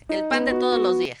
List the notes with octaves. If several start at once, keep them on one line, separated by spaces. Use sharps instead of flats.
D#4
B3
F#4
F#4